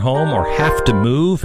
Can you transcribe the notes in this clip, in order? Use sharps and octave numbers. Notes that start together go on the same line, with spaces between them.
D4 G4 A#5
D#3
F4 C5
B5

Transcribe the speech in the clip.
home or have to move